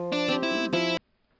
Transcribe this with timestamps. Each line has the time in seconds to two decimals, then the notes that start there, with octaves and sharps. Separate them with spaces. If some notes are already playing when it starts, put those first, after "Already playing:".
Already playing: F3
0.12 D4
0.28 C4 G4
0.43 E4
0.73 F3 E4